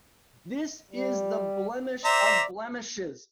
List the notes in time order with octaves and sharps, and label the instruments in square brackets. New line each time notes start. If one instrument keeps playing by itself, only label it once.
[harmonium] G3
[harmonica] C5 E5 A#5 [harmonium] D5